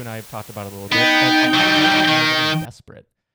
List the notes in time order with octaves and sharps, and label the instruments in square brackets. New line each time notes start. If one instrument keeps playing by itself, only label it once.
[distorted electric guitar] B3 [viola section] D#4 G5
[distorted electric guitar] F#3 G3
D#3